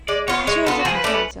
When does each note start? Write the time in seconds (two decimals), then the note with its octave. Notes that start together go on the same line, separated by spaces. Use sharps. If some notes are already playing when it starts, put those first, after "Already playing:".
0.08 G#3 D5
0.28 B3 F4 C#5
0.47 G#3 C#5
0.66 B3 F4 A4
0.79 F#4
0.85 F3 G#4
0.95 B4
1.04 A3 C#4 D5
1.14 B4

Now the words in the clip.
가셔야죠, 가셔야죠.